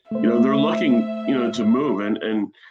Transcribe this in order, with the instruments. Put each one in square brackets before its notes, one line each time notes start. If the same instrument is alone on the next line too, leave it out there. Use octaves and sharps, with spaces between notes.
[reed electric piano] A3 C5 [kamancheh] E5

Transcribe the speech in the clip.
you know they're looking, you know, to move, and and